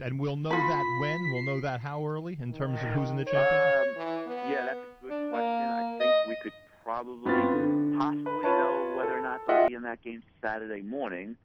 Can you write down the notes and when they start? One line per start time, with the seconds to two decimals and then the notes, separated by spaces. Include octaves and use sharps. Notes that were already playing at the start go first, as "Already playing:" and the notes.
0.51 F4 B5 B6
1.35 C7
2.50 D#3
3.27 C#5
3.97 E3
4.27 B3
5.10 D4
5.32 A#3
6.00 D#5
7.25 F#2 B3 C4 F4 A6
7.53 D3
8.26 B4
8.43 F4 B4 C#5 A5
9.03 A4
9.48 F4 G4 G#4 D#5 E5 F#5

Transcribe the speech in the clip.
and we'll know that when we'll know that how early in terms of who's in the championship. Um, yeah, that's a good question. I think we could probably possibly know whether or not they'll be in that game Saturday morning.